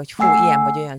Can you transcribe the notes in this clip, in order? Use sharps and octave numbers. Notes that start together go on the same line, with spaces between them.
A3 F#5 G#5 E6 C7